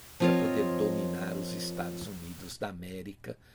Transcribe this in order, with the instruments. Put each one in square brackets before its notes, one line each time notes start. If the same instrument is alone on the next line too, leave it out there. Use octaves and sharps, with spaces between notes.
[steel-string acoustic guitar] F3 C4 F4 A#4 C#5 D#5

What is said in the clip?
para poder dominar os Estados Unidos da América,